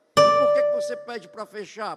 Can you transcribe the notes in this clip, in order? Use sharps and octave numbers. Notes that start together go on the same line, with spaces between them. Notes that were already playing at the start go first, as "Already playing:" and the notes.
D5